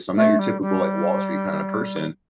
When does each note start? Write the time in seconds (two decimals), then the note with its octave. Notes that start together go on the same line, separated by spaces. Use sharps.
0.15 A3
0.38 G3
0.61 G3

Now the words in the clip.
So I'm not your typical like Wall Street kind of person.